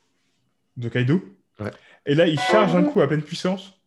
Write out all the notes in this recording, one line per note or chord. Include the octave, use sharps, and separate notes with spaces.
C#5 F#5 B5
F4 C5 E5 A5 B5 C#6
B3 C#5
D4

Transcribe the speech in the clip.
de Kaido. Ouais. Et là, il charge un coup à pleine puissance.